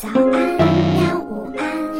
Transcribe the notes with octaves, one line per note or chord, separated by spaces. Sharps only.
C4
F#2 D#3 E4 D5 E5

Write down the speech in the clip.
早安，喵！午安，